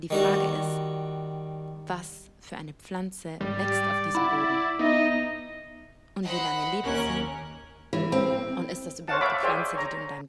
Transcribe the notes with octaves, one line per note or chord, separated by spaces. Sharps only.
D#3 G3 F#4
G#2 G3 D5
E4 F#5 B5
B3 D#4 D#5 E5
C5 D#5 F#5 B5
D#2 A#3 C#4 A#4 F#6
E3
C4
C5 C#5 F5 F#5 A5
C#5 E5 F5 B5 D6
G#4 C5 D5 E5 G5 G#5
C#5 A#5